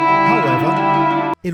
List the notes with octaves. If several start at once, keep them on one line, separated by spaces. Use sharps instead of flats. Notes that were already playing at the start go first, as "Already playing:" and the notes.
Already playing: D3 E4
G3
F4
D4
D3 E4
G3
F4
D4